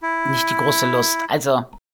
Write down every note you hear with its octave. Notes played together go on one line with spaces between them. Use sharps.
E4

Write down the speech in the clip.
nicht die große Lust. Also,